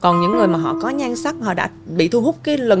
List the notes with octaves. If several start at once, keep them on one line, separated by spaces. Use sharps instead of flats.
C6 D#6
E4